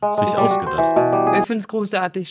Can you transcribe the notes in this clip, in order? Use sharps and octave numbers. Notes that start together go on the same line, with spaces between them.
G#3
G#3
G3
F#4
C5
E3
B2
G3
G#4